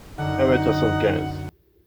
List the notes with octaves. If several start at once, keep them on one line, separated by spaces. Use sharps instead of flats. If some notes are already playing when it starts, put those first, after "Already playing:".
F#2 D3 D#4 F#5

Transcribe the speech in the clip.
1m75,